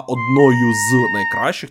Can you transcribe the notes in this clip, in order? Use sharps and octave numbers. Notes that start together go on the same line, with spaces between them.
C6
A#5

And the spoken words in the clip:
одною з найкращих,